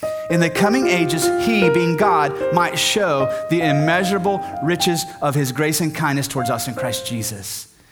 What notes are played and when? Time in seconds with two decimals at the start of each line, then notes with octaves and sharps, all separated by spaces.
0.03 D#5
0.30 C5
0.56 G4
0.82 F4
1.22 F4
1.62 A#4
2.01 G4
2.41 C5
3.20 D#5
3.60 F5
3.69 D#5
3.79 F5
4.01 F5
4.27 G5
4.53 F5
4.79 G5
6.38 F5
6.77 C5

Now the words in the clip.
in the coming ages, he, being God, might show the immeasurable riches of his grace and kindness towards us in Christ Jesus.